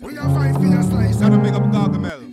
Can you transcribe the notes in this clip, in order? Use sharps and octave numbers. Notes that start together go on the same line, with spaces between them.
F2 C#3
G#2 D3 F#3
D#2 A2
C3 G3 G#3 A#3
F#2 D3